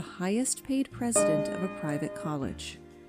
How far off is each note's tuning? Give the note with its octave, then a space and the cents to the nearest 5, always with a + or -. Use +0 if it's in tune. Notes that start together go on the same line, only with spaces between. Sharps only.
G#3 -40 D4 +0 D#5 -35